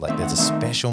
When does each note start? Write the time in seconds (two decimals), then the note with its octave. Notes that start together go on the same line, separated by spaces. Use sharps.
0.08 D#3 A3 C4 D#4 E5
0.23 F#5
0.38 D#3 A3 C4 D#4 E5